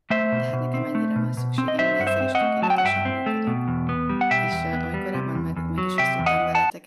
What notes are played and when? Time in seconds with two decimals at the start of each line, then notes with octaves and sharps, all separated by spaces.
0.10 A3 C5 E5
0.32 B2
0.53 B2
0.74 C4
0.95 A3
1.16 B2
1.37 B2
1.58 C4
1.68 D#5
1.79 F#3 C5 E5
2.00 G2 F#5
2.07 C5 E5
2.20 C4
2.35 D#5 F#5
2.41 A3
2.62 F#3 A5
2.70 G5
2.78 F#5
2.84 G2 E5 G5
3.05 C4
3.26 A3
3.47 B2
3.68 E2
3.89 B3
4.09 G3
4.21 F#5
4.31 B2 E5 G5
4.52 E2
4.73 B3
4.94 G3
5.14 C3
5.35 E2
5.57 E2
5.78 F#3
5.98 C3 E5 G5
6.19 E2
6.26 D#5 F#5
6.41 E2
6.55 F#5 A5